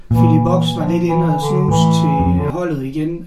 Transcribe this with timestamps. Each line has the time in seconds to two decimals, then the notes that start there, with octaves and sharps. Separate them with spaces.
0.11 A#2 E3
0.43 E3
0.74 F3
1.06 E3
1.37 D3
1.68 A2 E3
2.20 F2
2.31 D3